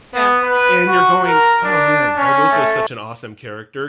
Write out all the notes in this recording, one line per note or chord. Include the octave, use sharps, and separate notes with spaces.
B3
B4
F#4
A#4
D4
C#4
A3